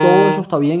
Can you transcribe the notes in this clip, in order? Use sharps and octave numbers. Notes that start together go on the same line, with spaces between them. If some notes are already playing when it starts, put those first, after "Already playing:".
Already playing: D#3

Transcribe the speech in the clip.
todo eso está bien